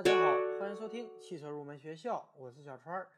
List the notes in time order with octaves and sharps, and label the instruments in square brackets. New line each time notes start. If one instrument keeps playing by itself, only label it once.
[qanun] F#4 A4 C#5 D5